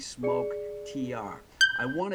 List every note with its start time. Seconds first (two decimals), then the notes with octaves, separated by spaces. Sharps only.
0.23 G#4 D5 C#7
1.61 G6 F#7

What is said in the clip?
smoke TR. I want